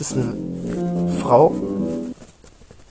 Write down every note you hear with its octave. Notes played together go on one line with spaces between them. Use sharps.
G#1
F1
A#1
F3
F2
C#2
C#3
B1
G2
E2